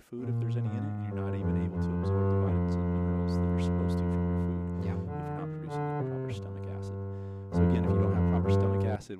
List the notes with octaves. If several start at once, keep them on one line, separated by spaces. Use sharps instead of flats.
A#2
G#2
G2
F2
F2
G2
F2
G2
D3
D#3
D3
C3
G2
F2
G2
F2
G2